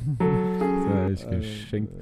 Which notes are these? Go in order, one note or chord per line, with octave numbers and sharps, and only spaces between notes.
F#3 A4
C#4 G#4